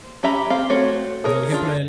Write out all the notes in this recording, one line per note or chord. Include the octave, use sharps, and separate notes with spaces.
C#4 G4 E5 A#5 B5
C4 G4 F5
A3 C4 F#4 C#5
G#4 A#4 C#5
D4 F4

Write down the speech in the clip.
Por ejemplo, Sí.